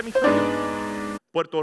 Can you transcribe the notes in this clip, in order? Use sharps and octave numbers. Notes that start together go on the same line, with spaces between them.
C5
G#2 G#3 B3 D4 D5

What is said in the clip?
hemisferio. Puerto